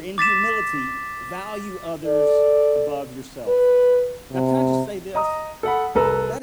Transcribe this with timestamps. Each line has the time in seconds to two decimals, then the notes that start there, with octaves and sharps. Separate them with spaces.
0.18 D6 A6 B6 E7
2.05 A4 D5
3.48 B4
4.32 C3
5.15 D#5 A#5 D#6
5.63 A4 F#5 B5
5.95 C2 A4 B4 A#5 E6